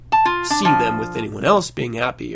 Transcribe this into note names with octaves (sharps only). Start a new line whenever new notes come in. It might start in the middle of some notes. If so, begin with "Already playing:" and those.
A5
F4
D4
F3